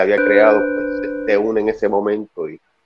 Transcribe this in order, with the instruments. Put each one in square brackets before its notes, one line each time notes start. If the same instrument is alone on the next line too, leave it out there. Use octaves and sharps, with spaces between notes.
[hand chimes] D4 B4 C5 F#6 G6 D7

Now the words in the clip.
había creado pues se, une en ese momento y,